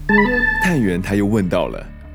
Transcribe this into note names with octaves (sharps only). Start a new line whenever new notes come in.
G#3 A5
B5
B3 A5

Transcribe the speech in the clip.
探员他又问到了